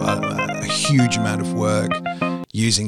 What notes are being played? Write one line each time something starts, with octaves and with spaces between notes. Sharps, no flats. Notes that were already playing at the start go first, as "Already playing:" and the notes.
Already playing: D#3 G#3 C4
C5
D5
C5
F5
D#5
D#5
D#5
F3 C4 F5
D#5
F5
F3 C4 D#5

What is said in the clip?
a, a huge amount of work using